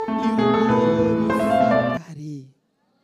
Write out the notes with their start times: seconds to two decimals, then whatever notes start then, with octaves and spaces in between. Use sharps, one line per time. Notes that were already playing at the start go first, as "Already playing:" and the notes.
Already playing: A4
0.08 A3
0.22 A3
0.37 B2 G#4
0.54 B2 A4
0.69 A2 B4
0.84 E3
0.98 A2
1.14 G#3
1.30 A3 C5
1.39 E5
1.45 A3 F5
1.60 B2 E5
1.71 D5
1.75 B2 E5